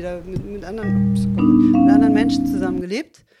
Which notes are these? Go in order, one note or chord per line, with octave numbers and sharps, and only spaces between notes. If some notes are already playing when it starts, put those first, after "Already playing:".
E2 A#2 G3
B3 D4 D#4
C#4 F5